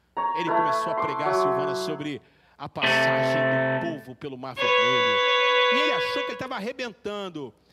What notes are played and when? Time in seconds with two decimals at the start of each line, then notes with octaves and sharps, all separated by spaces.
0.17 C#5 A#5
0.47 A3 E4 B4
0.97 C6 D6
1.25 F#3
2.83 C3 A3
4.58 B4 C#5